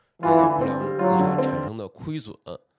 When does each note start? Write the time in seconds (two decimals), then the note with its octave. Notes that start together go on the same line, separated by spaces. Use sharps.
0.22 E3 F4
0.42 D3
0.61 C4
0.80 G3
0.99 F#3 F4
1.19 D3
1.38 C4